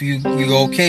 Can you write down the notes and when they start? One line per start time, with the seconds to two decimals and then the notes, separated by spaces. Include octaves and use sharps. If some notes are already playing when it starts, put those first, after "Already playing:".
0.25 G3 C4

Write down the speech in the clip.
You you okay?